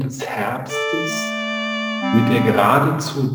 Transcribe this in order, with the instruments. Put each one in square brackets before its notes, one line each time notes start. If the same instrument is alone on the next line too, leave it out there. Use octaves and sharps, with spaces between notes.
[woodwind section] A4 [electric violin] D5
[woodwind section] A3
G3 C4